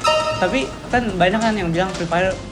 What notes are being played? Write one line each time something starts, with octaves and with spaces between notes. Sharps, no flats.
D#5 A#5 D#6 E6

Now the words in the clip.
Tapi kan banyak kan yang bilang Free Fire